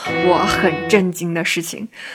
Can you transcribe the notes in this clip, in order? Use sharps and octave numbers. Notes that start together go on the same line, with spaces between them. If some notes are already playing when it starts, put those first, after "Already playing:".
F2 E3 F#4